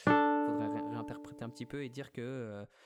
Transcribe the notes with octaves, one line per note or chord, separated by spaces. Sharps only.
D4 A4